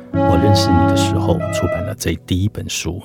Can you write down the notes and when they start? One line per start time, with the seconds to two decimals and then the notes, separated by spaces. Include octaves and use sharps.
0.14 G2 E3 C#4 E4
1.40 D#5 E5